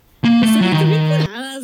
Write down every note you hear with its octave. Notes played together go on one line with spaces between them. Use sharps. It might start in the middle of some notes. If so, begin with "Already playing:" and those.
A#3
A3
F#3
D#3
D#3